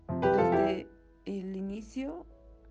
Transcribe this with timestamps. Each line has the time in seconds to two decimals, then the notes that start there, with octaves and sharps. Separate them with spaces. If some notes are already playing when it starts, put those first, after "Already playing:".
0.09 C3 F3
0.22 C2 G4 B4
0.38 C3 F3 F4 A4
0.52 E2 E4 G4